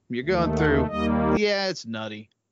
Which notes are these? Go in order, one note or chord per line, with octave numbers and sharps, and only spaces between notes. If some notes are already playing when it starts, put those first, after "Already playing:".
D#2 D#3 A3
F#5
D#2 D#3 G3 A#3 D#5